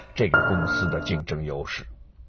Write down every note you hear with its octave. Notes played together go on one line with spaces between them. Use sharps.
F6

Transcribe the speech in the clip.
这个公司的竞争优势。